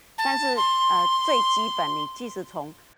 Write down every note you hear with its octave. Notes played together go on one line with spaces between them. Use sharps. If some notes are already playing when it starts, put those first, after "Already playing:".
A5
C6